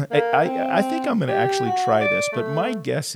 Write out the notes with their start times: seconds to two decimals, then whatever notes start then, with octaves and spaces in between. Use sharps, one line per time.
0.11 A#3
0.45 C4
1.28 G4
1.66 F#4
2.01 D5
2.32 A3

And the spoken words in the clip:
I, I think I'm going to actually try this, but my guess